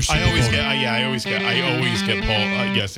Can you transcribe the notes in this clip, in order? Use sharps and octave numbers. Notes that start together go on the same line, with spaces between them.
A3
G3
G3
F3
D#3
F3
G3
G3
A3
G3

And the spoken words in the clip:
a super I always voter. get. I, yeah, I always get. I always get pulled. Uh, yes,